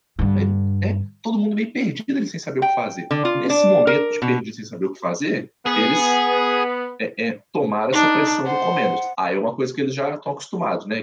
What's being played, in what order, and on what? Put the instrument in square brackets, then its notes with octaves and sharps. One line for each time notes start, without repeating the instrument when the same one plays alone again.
[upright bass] G2 D3
[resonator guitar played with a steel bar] G5
D3
F4
D4
A#4
B2
[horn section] B3 [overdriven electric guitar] G#4
[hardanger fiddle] D4 [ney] D#4
[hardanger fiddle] C5 [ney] F#5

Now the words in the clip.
Aí, né? Todo mundo meio perdido ali sem saber o que fazer. Nesse momento de perdido sem saber o que fazer, eles é, é, tomaram essa pressão do Commanders. Aí é uma coisa que eles já estão acostumados, né?